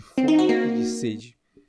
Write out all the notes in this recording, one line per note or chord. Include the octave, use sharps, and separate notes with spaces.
C4
D#4
F#4
A#3